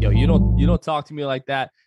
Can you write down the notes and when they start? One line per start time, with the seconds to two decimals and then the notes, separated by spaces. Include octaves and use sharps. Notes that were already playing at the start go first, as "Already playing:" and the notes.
Already playing: A#1 A2
0.14 F3
0.28 G3
0.41 F3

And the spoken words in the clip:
"Yo, you don't you don't talk to me like that."